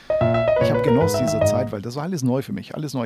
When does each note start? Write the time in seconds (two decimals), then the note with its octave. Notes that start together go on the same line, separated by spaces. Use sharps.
0.10 D#5
0.21 A#2 E5
0.34 E5
0.48 D#5
0.56 B4
0.61 A#2 C#5
0.74 B4
0.88 A#4
1.01 G#2 B4
1.14 E5
1.21 D#3
1.27 E5
1.41 G#2 D#5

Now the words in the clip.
ich habe genossen diese Zeit, weil das war alles neu für mich, alles neu.